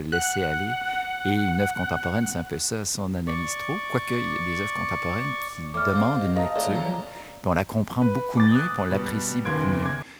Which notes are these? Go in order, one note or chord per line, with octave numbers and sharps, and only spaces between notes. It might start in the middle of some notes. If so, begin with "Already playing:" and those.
F#5 F#6
D5 C#6
A2 D5 D6 F6
G#2 C4 F5
D#5
D#5 F5 A5 A#5
C#2 A2 G#3 D5
F#3 C#4
B4
D6 A6
D#6 F#6
B2 G3
F#1 D#2 B3 C6 G#6 D7
D6 G#6